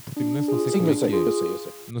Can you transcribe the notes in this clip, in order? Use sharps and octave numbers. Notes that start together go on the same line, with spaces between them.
D4
F4 G#4
D4
F4 G#4